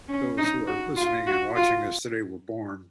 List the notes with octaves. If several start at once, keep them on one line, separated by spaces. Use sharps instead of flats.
C#4
D#4
F#4
F4
F#4
F4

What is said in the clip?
those who are listening and watching this today were born.